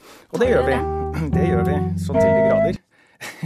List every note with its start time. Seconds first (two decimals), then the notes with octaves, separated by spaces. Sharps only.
0.45 D#2 G4
1.33 F#2 E3 F#3 F#4
2.14 G#1 G#3 C4 A#4 E5